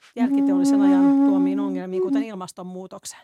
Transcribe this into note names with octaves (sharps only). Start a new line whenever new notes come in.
B3
C#4
F#4
C#4